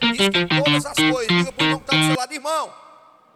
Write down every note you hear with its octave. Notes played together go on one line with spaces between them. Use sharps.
A#3
G3
F3
D#3
D3
D#3
F3
D#3
D#3